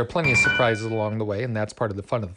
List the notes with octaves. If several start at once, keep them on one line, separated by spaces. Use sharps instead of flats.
D7
D7
F#6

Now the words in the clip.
are plenty of surprises along the way, and that's part of the fun of the